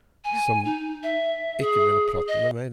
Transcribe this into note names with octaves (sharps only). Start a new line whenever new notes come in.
G#5
D#4
E5
G#4
D#5